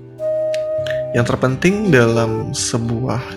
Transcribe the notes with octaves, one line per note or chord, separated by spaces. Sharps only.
D#5
B3
A4